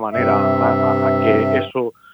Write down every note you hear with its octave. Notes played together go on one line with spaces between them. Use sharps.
G2 C3 E5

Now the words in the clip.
manera a que eso